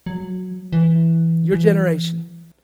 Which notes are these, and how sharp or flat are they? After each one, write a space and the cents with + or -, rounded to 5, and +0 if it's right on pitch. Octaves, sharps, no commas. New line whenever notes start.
F#3 -10
E3 +0
E3 +25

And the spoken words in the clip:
Your generation